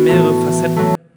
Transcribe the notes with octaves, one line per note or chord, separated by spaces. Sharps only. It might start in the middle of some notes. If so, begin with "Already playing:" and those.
Already playing: B3 F#4
A2 E3 A3
F#3 A3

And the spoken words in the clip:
mehrere Facetten.